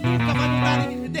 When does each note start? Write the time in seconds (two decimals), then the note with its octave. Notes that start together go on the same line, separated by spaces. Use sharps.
0.04 B2
0.19 A#2
0.34 B2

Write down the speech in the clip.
nunca vai mudar de